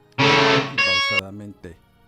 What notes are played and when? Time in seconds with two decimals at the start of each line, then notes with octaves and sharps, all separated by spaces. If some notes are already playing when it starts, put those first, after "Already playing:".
0.20 C#3 A3
0.79 C#5